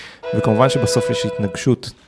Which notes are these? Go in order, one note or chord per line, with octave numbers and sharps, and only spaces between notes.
B4 E5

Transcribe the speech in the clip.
וכמובן שבסוף יש התנגשות,